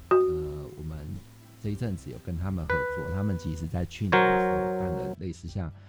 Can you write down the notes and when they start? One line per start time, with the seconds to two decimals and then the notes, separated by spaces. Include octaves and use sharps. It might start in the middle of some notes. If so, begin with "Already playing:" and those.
0.11 F#4
2.70 B4
4.12 F#3 A#4 C5 C#5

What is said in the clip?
呃，我们这一阵子有跟他们合作，他们其实在去年的时候也办了类似像